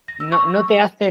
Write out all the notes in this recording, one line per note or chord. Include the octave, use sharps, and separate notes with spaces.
A#6
E6
C#6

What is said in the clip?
no, te hace